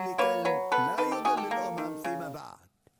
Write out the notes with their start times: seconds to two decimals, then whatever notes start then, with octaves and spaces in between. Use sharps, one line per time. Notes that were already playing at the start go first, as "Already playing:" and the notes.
Already playing: F#3
0.18 A#3 B4 C#5
0.45 F#3 B4 C#5
0.72 B3 A4 B4
0.98 D#3 A4 B4
1.11 G4 A4
1.25 D#3 F#4 G#4
1.37 G4 A4
1.51 A#3
1.78 D#3
2.04 C#3